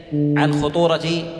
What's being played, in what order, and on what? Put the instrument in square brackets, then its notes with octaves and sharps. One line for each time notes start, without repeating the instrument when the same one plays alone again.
[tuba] D3